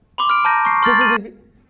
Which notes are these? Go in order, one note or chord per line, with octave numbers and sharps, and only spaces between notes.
B5 C6 D6
F6 D7
A5 A#5 G6 A#6
C#6 C7
C6 F6 A6 F#7
F6 D#7 F#7